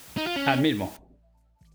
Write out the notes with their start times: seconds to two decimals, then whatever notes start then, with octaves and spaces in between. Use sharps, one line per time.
0.17 D#4
0.27 F4
0.36 C#4